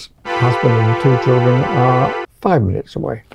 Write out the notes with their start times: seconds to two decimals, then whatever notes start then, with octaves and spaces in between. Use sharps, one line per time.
0.24 F4 G4 A4 B4 B5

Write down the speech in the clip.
husband and two children are five minutes away.